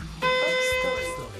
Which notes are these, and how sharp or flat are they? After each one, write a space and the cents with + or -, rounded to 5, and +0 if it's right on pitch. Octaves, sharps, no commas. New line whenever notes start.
C5 -40